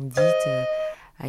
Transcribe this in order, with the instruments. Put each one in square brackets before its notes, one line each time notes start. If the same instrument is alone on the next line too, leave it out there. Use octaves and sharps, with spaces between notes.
[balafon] C5 [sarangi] D#5